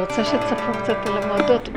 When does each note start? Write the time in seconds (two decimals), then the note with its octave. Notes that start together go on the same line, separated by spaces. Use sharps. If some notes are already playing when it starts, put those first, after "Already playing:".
Already playing: G3
0.10 D4
0.26 A2
0.41 A2
0.58 G3
0.74 G3
0.89 A2
1.06 G3
1.22 A2
1.37 D4